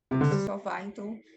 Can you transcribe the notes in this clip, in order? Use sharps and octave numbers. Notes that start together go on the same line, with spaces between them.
C3
D3
G3